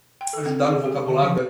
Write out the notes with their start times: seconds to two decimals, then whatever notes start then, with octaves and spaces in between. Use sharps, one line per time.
0.21 G5
0.33 A4
0.46 C4
0.67 G#4
0.86 G4
1.07 D3
1.22 F3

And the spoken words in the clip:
ajudar no vocabulário